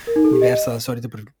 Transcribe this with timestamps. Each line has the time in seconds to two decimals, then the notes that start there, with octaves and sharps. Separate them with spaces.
0.07 A#4
0.16 D#4
0.24 A4
0.33 G4
0.42 D#5